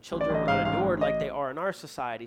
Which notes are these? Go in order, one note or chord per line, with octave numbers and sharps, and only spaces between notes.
A1
D5
A1 D#5
G#2 F5
A1 F5
A1
D#5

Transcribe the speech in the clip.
Children were not adored like they are in our society.